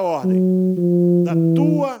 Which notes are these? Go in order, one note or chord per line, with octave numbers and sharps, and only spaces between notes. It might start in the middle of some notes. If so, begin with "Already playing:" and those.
F#3
F3
E3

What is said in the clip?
ordem, da tua